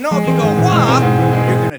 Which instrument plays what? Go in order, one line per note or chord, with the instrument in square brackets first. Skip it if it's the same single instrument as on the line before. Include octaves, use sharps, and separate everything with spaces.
[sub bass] F3 [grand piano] G#3
[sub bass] E3 [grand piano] C4
[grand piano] G#2 [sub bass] D#3
[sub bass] A#2 [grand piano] E3
[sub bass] B2 [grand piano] G#3
[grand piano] C4
G#2
E3
G#3
C4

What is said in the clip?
know if you go wha, you're gonna